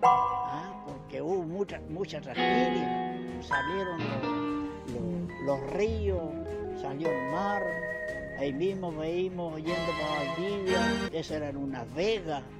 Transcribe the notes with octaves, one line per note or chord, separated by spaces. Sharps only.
B4 F#5 G5 B5 C6 D6
F3 B3 F#4 G#4
B5 G6 A6
A#2 G#3 F4
D4 A#4
F3
B5
G#4
E2
E4
G#4
F#4
B4 D#5
E3 E5 C6
E2 G3 A#3 A#4 G6 A#6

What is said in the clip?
¿ah? porque hubo mucha, mucha tragedia. Salieron los, los, ríos, salió el mar, ahí mismo veíamos yendo para Valdivia, esas eran unas vegas